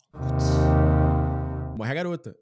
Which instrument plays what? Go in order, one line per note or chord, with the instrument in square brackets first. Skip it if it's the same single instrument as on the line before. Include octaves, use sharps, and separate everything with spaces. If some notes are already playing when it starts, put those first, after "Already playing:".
[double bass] D#2 C3